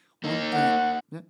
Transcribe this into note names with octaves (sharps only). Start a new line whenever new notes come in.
A#3 D#4
F#5